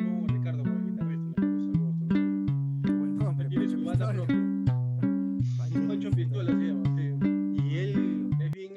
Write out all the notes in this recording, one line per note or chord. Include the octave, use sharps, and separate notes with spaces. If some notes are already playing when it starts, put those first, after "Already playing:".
Already playing: F#3 A3
B2
F#3 A3
E3
G3 D4
E3
G3 D4
C#3
G3 B3 D4
C#3
G3 B3 D4
B2
G3 C#4
B2
G3 C#4
B2
G3 C#4
B2
G3 C#4
C#3
G3 B3 D4
C#3
G3 B3 D4
D3